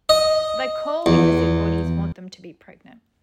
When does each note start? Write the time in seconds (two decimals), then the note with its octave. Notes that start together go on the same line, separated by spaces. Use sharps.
0.09 D#5
1.06 E2